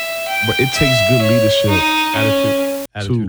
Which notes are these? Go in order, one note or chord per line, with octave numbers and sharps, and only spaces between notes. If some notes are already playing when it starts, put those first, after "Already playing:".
Already playing: E5
G5
E5
C#5
D#4
C#4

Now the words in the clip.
But it takes good leadership. Attitude, attitude Two.